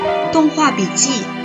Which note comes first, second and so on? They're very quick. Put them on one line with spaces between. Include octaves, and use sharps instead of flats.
A#5 D#5 F5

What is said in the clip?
《动画笔记